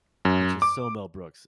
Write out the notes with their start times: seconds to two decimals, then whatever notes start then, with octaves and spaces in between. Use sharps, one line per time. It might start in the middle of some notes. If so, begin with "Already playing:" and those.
0.25 F#2
0.62 D6